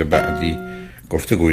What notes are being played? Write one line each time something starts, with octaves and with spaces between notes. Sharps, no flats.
F#3 F5